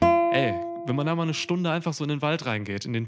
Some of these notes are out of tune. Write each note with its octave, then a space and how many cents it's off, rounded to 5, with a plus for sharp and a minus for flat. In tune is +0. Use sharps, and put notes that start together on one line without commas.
F4 -40